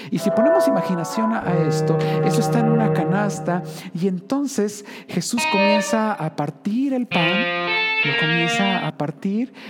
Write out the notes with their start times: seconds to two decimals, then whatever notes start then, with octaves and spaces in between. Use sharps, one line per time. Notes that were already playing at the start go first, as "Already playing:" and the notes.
0.16 E3 G3 C4
0.30 C#3 E3 F#3 D4
0.44 A4 B4
0.84 C#5 F#5
1.09 C#4 E4 F4
1.43 D#3 F#3
5.38 D#4
5.56 D5
7.12 F3
7.67 A4
8.03 A#3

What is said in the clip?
Y si ponemos imaginación a esto, eso está en una canasta y entonces Jesús comienza a partir el pan lo comienza a partir